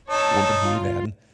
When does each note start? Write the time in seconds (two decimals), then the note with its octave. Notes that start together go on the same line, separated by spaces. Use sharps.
0.10 D#4 C#5 A5 E6
0.63 F4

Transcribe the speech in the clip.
rundt om hele verden.